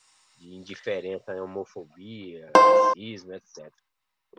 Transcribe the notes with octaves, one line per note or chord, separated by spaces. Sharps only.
C5